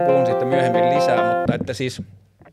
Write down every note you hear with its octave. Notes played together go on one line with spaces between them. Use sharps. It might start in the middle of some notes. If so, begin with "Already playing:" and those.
Already playing: F3
C4
G4
F3
F3
C4
F4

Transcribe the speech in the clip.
puhun siitä myöhemmin lisää, mutta että siis